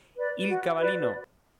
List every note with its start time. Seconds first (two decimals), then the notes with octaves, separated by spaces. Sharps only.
0.16 B4 D5
0.47 F#4
0.78 B4 D5